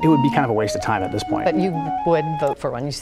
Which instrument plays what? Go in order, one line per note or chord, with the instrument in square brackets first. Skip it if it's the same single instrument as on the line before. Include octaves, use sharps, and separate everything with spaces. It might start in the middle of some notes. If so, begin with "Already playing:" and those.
Already playing: [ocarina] A#5
[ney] A#3
[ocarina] F#5
D#5
F#5
[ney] C#4
D#4
D#4
[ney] C#4 [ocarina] G#5
[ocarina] F#5
G#5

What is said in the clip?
it would be kind of a waste of time at this point. but you would vote for one.